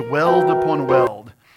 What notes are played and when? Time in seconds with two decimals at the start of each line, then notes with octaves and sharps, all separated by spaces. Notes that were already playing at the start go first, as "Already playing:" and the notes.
Already playing: A#4
0.26 F#4 B4 E5 G5
0.89 F#4 B4 C5 D5 G5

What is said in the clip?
weld upon weld.